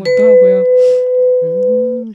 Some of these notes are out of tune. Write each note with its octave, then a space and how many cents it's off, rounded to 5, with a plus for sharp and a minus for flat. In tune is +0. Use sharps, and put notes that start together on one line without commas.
B4 +30